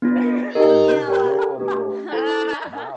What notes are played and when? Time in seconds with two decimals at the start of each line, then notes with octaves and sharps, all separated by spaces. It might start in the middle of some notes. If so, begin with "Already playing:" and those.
0.02 B3 D4 F4
0.55 D#4 G4 A#4 D#5
1.07 G4 A#4 D5 G5
1.59 A3 D4 G4
2.12 E4 A4 C5